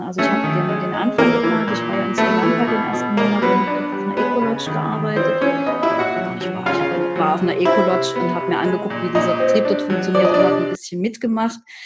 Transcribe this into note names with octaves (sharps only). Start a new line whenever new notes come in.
A3 C#4 A4
D#3
G#3
G#3
E3 A#3 A#4
E3
A#2
A#2
A3 B3 A4
E3
B2
B2
A#3 A#4
F#3 B3 B4
D4
G3
G#3 B3 B4
C#3
D#3
D#3
E3 C4 C5
E3 C#4 C#5
B3 D#4 D#5
E4 E5
A#2
F#4 F#5
F#3
F#3
C#3 F4 F5
F3
F#3
C3
C4 E4 E5
C3
B3
C3
G#3
A#2
A#2 D#4 D#5
C4
D4
F#3
F3 D5
D#5
D4 D5
C3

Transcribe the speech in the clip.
Also ich habe den, den Anfang geplant. Ich war ja in Sri Lanka den ersten Monat und habe dort auf einer Eco-Lodge gearbeitet. Gar nicht wahr. Ich hab, war auf einer Eco-Lodge und habe mir angeguckt, wie dieser Betrieb dort funktioniert und habe ein bisschen mitgemacht.